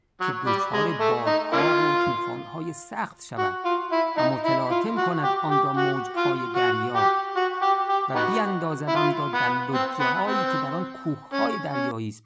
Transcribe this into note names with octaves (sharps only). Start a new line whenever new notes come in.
F#3
G3
G#3
A3
D#4
A#3 C#4 F4
F#4
F4
E4
D#4
E4
F4
F#4
G4
G4
F#4
F4
F#4
G4
F#4
G4
G4
B3 D#4 F#4
E4
F4
B3
C4
B3
C4
C#4
C#4